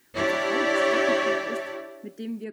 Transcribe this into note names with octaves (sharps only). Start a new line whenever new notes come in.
D4 E4 G4 C#5 D5